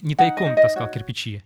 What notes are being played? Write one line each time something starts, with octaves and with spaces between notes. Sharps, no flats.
D#4 F#5
D#5
D#4
D#5
F#4 C#5